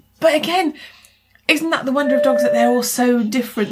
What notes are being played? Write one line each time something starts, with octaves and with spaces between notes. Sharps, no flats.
D5